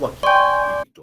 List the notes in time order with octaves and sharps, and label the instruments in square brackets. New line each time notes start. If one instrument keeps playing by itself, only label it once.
[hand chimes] D5 G#5 [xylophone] G5 C6 [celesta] C#6 G6